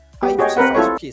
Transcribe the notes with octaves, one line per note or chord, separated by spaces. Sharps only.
B3 G4
F#4 G#4 C#5 D#5 G5
C4 A#4 B4 F#5
E4 F4 A4 C#5